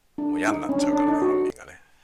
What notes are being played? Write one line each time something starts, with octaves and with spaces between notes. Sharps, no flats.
D4
D#4
C#4
D4
D4
D#4
F#4